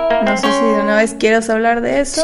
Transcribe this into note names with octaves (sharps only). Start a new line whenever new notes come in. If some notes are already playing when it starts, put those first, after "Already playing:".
Already playing: E4 A#4 E5
A#3
C4
C#4 C#5 G5 C6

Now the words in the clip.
no sé si de una vez quieras hablar de eso.